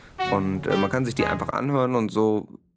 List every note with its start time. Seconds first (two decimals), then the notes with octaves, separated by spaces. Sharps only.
0.19 F#2 D3 F#3 A#3 C#4 F#4
0.69 G3 G4
1.18 E2 C3 E3 G#3 G#4